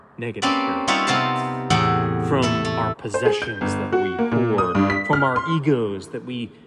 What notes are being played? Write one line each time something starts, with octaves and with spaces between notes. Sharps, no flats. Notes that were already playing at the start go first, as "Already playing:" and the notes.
A#3 C4 C#4 G4 B4 D5
G3 D#4 F4 C#5 E5 F#5
C3 B3 F4 A#4 C5 A5
E2 A2 G#4 F#5 G5
A3 E4 A4
A3
C5
G#4
G6
G1
F#4
A#3
A#2
D#6
G2
B6
F6
C6